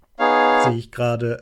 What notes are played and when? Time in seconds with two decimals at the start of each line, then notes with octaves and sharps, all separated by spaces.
0.19 B3 D#4 G#4 C#5 F5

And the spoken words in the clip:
sehe ich gerade.